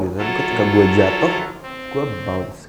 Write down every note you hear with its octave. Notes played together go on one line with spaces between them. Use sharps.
F#3 E4 F4 A4
C4